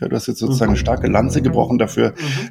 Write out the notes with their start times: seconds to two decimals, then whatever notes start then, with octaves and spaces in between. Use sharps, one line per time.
0.68 F1 C2 B2
1.48 E3